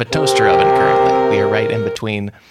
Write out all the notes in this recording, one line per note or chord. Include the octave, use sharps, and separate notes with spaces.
C3 A#4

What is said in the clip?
a toaster oven currently. We are right in between.